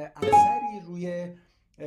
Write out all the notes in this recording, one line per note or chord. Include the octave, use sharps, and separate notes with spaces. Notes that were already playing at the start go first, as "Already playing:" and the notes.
A4
C#5
G#5